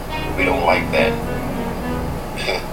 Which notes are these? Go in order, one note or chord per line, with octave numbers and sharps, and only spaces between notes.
E2 C#3 F#3 D#4
C#4
F#2 C#3 E3 B3
A#3
F#2 C#3 F#3 B3
A#3
E2 C#3 E3 B3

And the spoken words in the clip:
we don't like that.